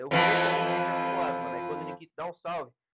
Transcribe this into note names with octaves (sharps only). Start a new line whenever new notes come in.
F2 E3 F3